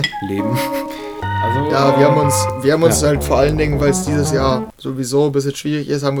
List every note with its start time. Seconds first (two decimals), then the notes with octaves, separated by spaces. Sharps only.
0.12 G#5
0.39 C#4 D#4 C#5
0.98 G#4
1.22 G2 A#5 F#6 A#6
1.82 B3 C5 C#5 A5 C6
2.23 G2 C6 D#6
2.92 D#2
3.15 D2
3.42 G#1
3.57 G#1
3.72 C2
3.87 F#3
4.07 F#2
4.25 D#3
4.39 D2
4.51 A3